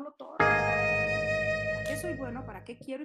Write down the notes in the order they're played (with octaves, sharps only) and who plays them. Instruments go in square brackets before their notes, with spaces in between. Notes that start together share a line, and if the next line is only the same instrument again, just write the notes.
[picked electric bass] A1 G#2 D#3 [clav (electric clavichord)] A#3 G#4 [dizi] D#5